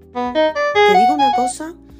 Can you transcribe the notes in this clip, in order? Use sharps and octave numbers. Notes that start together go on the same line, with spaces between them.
B3
D#4
D5
G#4
F#5
G#5
F#5